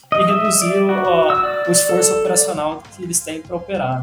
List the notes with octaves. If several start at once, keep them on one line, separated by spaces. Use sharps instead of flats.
D#5
E5
D5
F#4
E6
D5
A4
D5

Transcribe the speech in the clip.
e reduzir o, o esforço operacional que eles têm para operar.